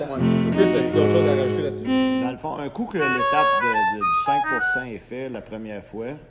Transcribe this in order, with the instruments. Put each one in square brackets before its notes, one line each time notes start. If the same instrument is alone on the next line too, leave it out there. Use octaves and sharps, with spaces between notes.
[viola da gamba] F2 C3 A3
D#4 F#4
G#2 F#4
C4
[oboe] F#4
C#5
C#5
B4
A5
D#6
G#5
D#4
F#5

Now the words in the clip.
Ouais, ça. Chris, as-tu d'autres choses à rajouter là-dessus? Dans le fond, un coup que l'étape de, du 5% est faite la première fois,